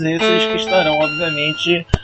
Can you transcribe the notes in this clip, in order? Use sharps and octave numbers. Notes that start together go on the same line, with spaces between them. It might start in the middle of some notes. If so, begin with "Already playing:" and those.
A3
G5
F6